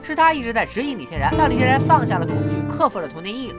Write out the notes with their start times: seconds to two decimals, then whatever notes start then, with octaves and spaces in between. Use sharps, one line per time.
1.16 B1 G2
1.32 G#1 F2 C3 D#4 E4 A4
1.55 E2 G#2 C3 F3 G#3 A3
1.75 A#2 D#3
2.28 G#2 C#3 D4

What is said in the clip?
是他一直在指引李天然，让李天然放下了恐惧，克服了童年阴影。